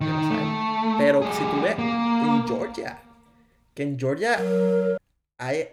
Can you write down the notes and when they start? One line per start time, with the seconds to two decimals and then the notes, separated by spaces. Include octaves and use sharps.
0.01 D#3
0.30 A3
1.22 G3 G#4
1.79 A#3
4.36 F#3 A#4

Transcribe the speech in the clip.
que no sea él. Pero si tú ves en Georgia, que en Georgia hay,